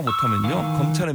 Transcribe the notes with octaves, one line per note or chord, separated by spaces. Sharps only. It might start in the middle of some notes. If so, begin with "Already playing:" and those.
C#6 E6
D#3 E3 F5 G#5